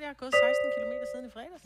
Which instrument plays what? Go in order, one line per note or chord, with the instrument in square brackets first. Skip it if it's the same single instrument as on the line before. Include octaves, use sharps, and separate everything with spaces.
[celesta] C5 D5 D#6 B6 F7